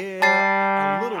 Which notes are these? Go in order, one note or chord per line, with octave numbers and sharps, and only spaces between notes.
G3 A5 A6 C7